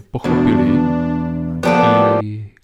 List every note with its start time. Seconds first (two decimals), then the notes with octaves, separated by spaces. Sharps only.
0.24 E2 B2 D4
1.63 F3 A#3 B3 D4 G4 A4